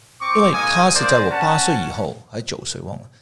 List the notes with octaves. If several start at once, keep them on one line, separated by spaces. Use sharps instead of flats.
C4 C#6 D6
G#3 A#3 D#4 G#5 D#6
A#3 D4 C5 D5
C#4 F#5 A5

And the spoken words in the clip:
因为他是在我八岁以后还是九岁忘了，